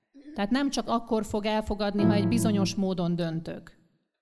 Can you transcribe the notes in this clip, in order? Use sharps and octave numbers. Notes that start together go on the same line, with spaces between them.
A2 F3 F#3 E4